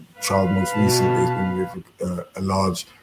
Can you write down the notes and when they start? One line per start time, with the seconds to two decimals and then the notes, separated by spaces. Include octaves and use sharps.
0.16 B4 F5
0.73 B2 A5